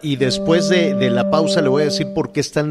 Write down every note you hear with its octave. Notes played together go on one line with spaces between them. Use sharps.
G3 D5